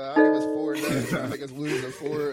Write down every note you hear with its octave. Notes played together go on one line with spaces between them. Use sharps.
D#4 F4 A4 C5 D5 D#5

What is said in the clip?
I'll give us four now. Try to make us lose the four.